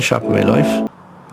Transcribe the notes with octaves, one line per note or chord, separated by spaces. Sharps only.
G2 C#3 A3 E4